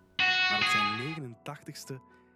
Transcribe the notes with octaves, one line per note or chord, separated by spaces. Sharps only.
F#4
G#4